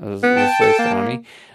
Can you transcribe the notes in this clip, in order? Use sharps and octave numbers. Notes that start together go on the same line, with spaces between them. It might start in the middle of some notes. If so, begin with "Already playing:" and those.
B3
G5 A5
A4
A#3